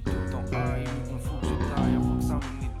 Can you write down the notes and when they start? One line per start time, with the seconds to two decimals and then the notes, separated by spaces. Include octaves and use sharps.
0.06 F#2
0.52 B2
1.43 D2
1.60 E2
1.77 B1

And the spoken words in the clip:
tout le temps high, mais bon, faut que je taille avant que ça me